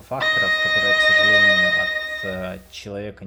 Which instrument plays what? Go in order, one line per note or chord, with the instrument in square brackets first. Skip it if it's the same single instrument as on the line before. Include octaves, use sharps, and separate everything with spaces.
[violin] D#5 A#6